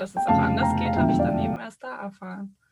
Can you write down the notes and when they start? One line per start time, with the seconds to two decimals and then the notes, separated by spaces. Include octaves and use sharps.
0.17 G5
0.28 F1 F2 C#3 F5 A5
0.62 G5 A#5
0.85 F5
0.96 E1 E2 D3 F3 E5 G5
1.09 G5
1.19 D5 F5